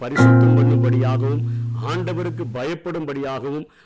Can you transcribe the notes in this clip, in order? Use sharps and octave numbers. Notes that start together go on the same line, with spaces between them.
A#2 C4 F6 B6